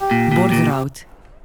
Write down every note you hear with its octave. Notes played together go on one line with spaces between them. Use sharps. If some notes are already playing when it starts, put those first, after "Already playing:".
Already playing: G4
A#2
A#2
A#2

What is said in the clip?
Borgerhout.